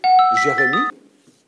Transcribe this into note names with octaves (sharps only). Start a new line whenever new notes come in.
F#5
E6
B6
A6
D#6